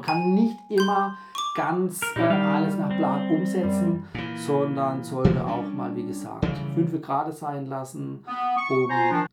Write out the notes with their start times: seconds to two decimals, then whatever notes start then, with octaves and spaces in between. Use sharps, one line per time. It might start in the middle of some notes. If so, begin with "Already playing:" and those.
0.08 G#5
0.78 C6 G6
1.35 C#6 D6
2.02 A#4
2.16 A#2 C#4 D#4 E4 G4
2.30 D#3 G3 G4 F5
2.91 C4
3.63 F#2 G3
4.15 A#2 E3
5.24 B2 E3 G#3 A#3
5.47 G3 C#4 D4
6.42 C#3 E3 G3
8.28 B3
8.57 C#6
8.90 F4 C5 G#5 A#5
9.11 D#3 F3 D4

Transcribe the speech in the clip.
kann nicht immer ganz äh, alles nach Plan umsetzen, sondern sollte auch mal, wie gesagt, 5 Grad sein lassen, um